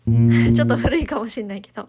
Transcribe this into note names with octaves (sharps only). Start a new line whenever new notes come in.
A#2